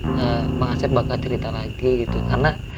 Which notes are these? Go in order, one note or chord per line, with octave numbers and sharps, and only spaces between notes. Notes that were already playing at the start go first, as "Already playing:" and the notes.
D#2 C3
A#1